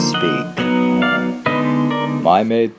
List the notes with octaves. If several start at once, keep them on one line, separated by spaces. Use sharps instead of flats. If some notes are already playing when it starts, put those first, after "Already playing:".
Already playing: D3 F3 A#3 D#4
D#5 F#5
F#3 B3 D#4
D5 F5
D3 G#3 B3 D#4 B4 D#5
A#4 D5